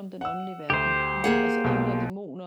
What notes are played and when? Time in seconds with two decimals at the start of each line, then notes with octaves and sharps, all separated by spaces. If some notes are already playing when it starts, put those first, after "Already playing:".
0.21 F#5 E6
0.70 D2 G4 C5
1.24 A#3 G#4 F#5
1.64 B1 B2